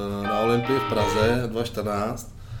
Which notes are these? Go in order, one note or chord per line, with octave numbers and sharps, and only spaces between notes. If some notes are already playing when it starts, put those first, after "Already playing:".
D5 G5 D#6
D4 D#4 D#5 E6
D#4 G4 A4 A#4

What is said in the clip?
na Olympii v Praze 2014,